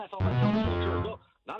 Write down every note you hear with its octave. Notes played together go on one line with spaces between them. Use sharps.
F#2
B2
G#3
A3
F2